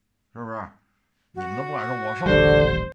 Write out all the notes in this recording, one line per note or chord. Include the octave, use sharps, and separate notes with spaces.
F#4
D#1 A1 D3 G3 C5